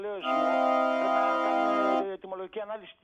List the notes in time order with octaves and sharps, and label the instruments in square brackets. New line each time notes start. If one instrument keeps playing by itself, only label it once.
[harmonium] C4 E4 D#5 F5